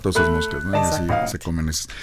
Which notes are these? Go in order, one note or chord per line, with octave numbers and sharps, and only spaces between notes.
A3 A4 B5 F#6
D5 D#5 A5
A1 D#5 F5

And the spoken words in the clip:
moscas, ¿no? Y así Exactamente. se comen esas.